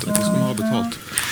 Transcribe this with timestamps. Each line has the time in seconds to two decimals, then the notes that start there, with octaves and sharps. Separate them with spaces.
0.04 G#3
0.60 A3
0.75 A#3